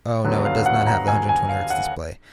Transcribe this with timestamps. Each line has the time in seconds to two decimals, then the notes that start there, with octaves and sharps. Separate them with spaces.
0.24 D#2 D3 F#3 B3
0.45 F5
0.66 F#5
0.87 A#5
1.08 G#5
1.29 G#5
1.49 F5
1.70 F#5